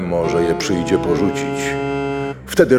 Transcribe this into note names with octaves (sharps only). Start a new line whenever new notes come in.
F3
D3
E3
D3
C#3